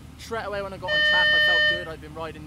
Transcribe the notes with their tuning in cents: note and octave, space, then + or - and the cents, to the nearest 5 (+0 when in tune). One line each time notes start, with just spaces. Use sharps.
D#5 -45